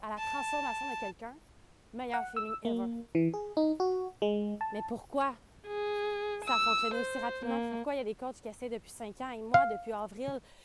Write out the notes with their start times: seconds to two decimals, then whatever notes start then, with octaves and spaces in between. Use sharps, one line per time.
0.18 A5
2.14 F#5
2.36 E6
2.65 A#3
3.15 E3
3.34 G#4
3.57 D#4
3.80 F#4
4.22 G#3
4.61 A5
5.67 G#4
6.45 E6
6.95 C5
7.46 A#3
9.54 F5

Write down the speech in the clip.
à la transformation de quelqu'un, meilleur feeling ever. Mais pourquoi ça a fonctionné aussi rapidement? Puis pourquoi il y a des coachs qui essaient depuis cinq ans et moi, depuis avril,